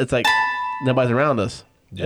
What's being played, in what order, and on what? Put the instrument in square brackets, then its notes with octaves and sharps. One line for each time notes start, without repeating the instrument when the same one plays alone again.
[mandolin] A5 B5